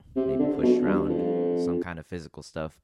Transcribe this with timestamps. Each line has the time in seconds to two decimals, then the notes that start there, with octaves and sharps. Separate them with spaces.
0.16 C3
0.39 D3
0.62 B2
0.86 G2
1.09 F2